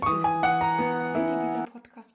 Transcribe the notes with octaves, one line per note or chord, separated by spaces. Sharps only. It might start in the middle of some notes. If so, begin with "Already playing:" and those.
C#6
E3 D#6
G#5
E3 F#5
A#5
B3
E4